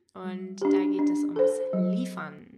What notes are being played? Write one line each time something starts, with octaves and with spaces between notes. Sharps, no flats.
G3
D4 G4
D4
A4 C5
F#3